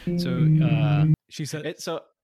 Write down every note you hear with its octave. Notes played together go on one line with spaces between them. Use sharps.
F3
D#3
D3
D#3